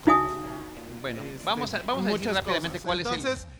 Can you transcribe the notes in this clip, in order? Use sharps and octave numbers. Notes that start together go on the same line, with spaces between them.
D#4 F#4 E5 G#5 D#6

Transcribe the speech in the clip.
como... Bueno, este, vamos a, vamos a decir rápidamente cuál es el